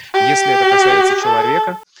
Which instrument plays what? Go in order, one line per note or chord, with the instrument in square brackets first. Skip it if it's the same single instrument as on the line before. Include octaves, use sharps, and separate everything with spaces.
[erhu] G4
A4